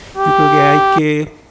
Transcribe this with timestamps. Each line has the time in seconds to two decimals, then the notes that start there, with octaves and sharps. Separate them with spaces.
0.17 G4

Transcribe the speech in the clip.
yo creo que hay que